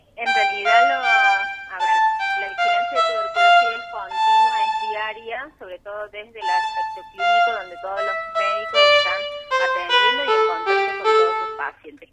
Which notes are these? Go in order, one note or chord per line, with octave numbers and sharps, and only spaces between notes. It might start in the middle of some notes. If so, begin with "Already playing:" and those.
G5
F5
G5
A5
G5
F5
E5
F5
A5
A5
F5
E5
E5
D5
C5
B4
A4
G4
A4